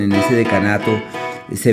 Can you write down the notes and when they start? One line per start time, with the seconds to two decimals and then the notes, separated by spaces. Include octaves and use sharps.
0.11 B2 B3 E4
0.45 B2 B3 E4
0.79 B2 B3 E4
1.14 B2 B3 E4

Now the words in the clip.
en ese decanato se